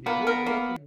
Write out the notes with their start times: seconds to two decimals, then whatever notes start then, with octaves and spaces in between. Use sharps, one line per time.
0.06 A#3 B3
0.27 A#4
0.46 A#3